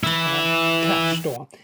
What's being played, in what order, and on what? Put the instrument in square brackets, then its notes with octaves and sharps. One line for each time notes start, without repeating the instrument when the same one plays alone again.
[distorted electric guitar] E3 E4